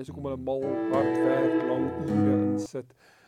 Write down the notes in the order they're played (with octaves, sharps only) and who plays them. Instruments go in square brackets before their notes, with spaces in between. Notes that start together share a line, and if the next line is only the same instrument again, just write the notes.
[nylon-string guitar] G3 [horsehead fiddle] E4 A4
[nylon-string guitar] B2
G#2 B3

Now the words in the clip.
Dis hoekom hulle mal hard werk, lang Mm. ure insit.